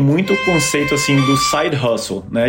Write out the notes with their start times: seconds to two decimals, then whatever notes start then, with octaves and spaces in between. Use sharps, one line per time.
0.25 C5
0.79 C5
1.16 D6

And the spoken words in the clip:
muito conceito, assim, do side hustle, né?